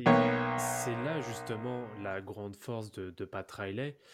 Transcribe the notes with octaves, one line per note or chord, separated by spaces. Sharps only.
B1 A#3 B3 C#5 G5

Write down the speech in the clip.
c'est là justement la grande force de, de Pat Riley,